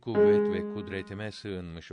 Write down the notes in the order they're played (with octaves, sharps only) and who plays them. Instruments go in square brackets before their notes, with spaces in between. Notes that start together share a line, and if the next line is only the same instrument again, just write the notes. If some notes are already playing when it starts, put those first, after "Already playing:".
[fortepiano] G#3